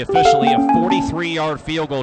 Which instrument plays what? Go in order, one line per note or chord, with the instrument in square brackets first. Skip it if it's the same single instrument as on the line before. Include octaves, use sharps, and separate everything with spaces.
[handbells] G4
F#5
A4 F5
A#3
G5
C#4
G#5
A#3
C#4 A5